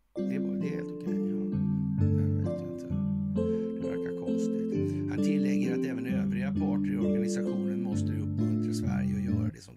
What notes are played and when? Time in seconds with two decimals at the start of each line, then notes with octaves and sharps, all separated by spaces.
0.16 G3 C4 F4 D5
0.61 F3 D4 A4
1.06 G3 D4 F4 A4
1.52 F2 D3 G3 C4
1.98 G2 D3 A3 D4 A4
2.44 F3 C4 F4 D5
2.90 F2 D3 G3
3.36 F3 A3 C4 A4 C5
3.80 F3 C4 A4 C5
4.26 F3 A3 C4 A4 C5
4.72 G2 D3 F3 D4 G4
5.18 G3 D4 A4 D5
5.63 F3 C4 G4
6.09 F2 D3 G3
6.55 F2 D3 G3 D4
7.01 G3 F4 A4 D5
7.46 G3 C4 F4 C5
7.92 G2 D3 A3 D4
8.38 A2 A3 D4 F4
8.83 F2 C3 G3
9.28 A2 A3 D4